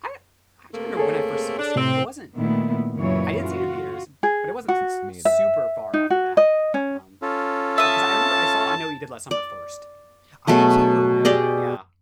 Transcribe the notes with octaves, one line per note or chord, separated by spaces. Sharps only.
C3 A3 A#3
G#4 A4 C#5
D4
A2 C3 C4
A#2 D#3 A3 B3 E4
F#2 A#2 C#3 E3 F#3 C#5
F4 F#4
G#4
F#4
E5
D#4
F#4
D#5
C#4
C#4 F4 A4
E5 A5 D#6
D5
B2 F#3 A3 G#4
G4 G#4 D5 D#5